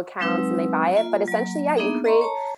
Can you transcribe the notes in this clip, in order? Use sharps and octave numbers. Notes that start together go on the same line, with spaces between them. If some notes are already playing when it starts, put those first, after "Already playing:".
F#3 G#3 C4 D#4 B4 E6
A#3 F4
F#3 A#3
A#3 B3 D4 D#4 G#4 E5
D#5 A#5 C6 C#6
C#5 A5 A#5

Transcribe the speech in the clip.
accounts, and they buy it. But essentially, yeah, you create